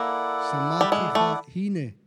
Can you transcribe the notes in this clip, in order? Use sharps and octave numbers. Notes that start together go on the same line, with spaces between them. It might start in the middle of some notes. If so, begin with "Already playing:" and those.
Already playing: A#3 E4 A4 D5 F#5
G3
G#3
A3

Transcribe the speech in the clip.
שמעתיך הנה